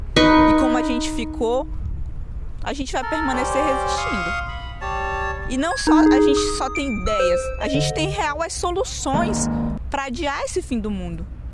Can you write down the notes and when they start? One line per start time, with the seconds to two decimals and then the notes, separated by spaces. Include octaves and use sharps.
0.16 D#4 B4 C#6
3.02 A4 A#4
3.33 G3 C#4 C5 D5
3.98 F5 C6 C#6 D#6
4.48 B5
4.81 G3 C#5 A5
5.71 G#6
5.87 D#4
6.06 G#4
6.37 D#6
6.75 D7
7.06 E6
7.20 C5
7.61 D#5
7.74 D3
9.14 D#3 G#3 A#3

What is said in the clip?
E como a gente ficou, a gente vai permanecer resistindo. E não só a gente só tem ideias, a gente tem real as soluções para adiar esse fim do mundo,